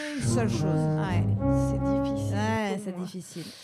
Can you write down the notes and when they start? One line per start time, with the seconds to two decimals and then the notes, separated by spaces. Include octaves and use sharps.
0.20 G1 A#2
0.58 D#3
1.07 G#1 G2
1.38 C2 C#4
1.79 C#4
2.10 G#2